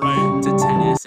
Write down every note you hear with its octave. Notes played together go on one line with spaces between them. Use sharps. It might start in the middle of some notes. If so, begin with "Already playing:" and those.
C#3 C#6
G3
C#3
G3
C#3 A5
E3 G3